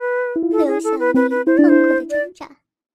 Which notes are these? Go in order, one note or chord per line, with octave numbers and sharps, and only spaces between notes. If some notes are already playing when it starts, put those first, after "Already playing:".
Already playing: B4
E4
F4
E4 A4
G#4
A4
B4
C4 B4
B4
E4 C5
D4 D5
E4 C5
D5